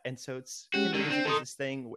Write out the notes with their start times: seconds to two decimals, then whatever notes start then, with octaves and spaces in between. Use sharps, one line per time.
0.74 G#3 C#4 F#4 G4
0.94 D3 D#3
1.10 C4 D4
1.25 D#3 D#4 A4 C6 D#6